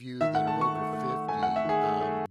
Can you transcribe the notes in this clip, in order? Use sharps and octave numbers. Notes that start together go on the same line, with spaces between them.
D#3 E5
F#5
A3
A5
D#3 C#6
A3
A3
A3
A3 G#5
F#5
A3
E5
D#3 G#4
A3
A3